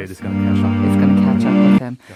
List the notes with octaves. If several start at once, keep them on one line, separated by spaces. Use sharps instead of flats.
G2 G3 A#3
A#2 G3 A#3 D4